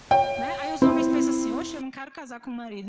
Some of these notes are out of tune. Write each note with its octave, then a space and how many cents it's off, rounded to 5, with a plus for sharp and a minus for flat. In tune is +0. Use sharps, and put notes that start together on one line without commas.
C#5 +5 G5 +20
C4 +0 E4 +0